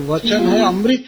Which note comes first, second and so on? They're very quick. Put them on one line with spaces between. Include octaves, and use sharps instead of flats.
A#3 G#4 G4 B3 F4